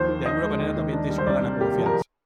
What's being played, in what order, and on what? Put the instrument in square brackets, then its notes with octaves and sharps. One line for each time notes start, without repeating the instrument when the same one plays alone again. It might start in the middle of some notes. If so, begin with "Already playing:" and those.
Already playing: [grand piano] D#2 F3 [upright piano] C5
[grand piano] D#3
[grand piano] D#4 [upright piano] D#5
[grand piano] G#3
D#2
D#3
D4
G3
[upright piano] C5
[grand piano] C2 [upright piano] D5
[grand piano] C3
[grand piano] A#3 [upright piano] G4
[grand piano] F3
[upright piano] A#4